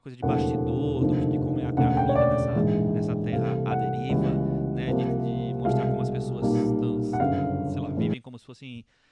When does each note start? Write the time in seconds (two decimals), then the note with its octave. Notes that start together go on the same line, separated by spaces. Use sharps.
0.22 E1 D#2 C#3 F3 A3 F#5
1.00 F1 D#2 D3 F3
1.77 E1 D2 C#3 F#5
1.97 G5
2.09 C#5
2.16 D5
2.55 A#1 G#2 E3 G#3
3.32 C2 C3 E3 A3 F5
3.71 F#5
4.09 C#2 C#3 E3 G3 A#3
4.88 C2 C3 F3 A#3
5.64 C2 B2 G#3 F5
6.42 B1 A#2 G3 A#3
7.13 F#5
7.20 G1 F#2 C#3 F5
7.97 A2 E3 G#3